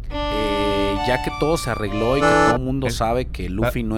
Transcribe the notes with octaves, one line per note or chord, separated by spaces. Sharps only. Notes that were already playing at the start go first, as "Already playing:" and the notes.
D4
F#5 A5
D6
F4 D5
E3 D4 A4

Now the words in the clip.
eh, ya que todo se arregló y que todo mundo Es- sabe que Luffy no